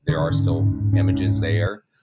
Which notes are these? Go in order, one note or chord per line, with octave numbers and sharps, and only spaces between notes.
D3
G#2 C#4
G#2
G#2
G#2 C#4
G#2
G#2